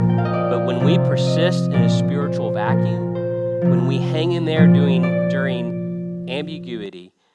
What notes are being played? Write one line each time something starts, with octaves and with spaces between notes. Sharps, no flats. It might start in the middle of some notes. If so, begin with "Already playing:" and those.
Already playing: A#2 F3 A#4
G5
F5
D#5
D5
C3 F3 D5
D#5
A#2 F3 D5
C5
A#2 F3 A#4
C5
C3 F3
A#2 F3 D5
D5